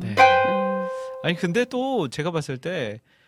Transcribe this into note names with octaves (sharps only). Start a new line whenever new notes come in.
B4 C5 G5 G#5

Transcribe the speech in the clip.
네. 네. 아니 근데 또 제가 봤을 때